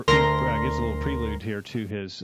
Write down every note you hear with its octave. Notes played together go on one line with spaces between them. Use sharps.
D2 A#4 A#5 C6 A#6